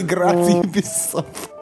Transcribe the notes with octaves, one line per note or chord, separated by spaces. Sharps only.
F3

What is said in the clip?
игра от Ubisoft.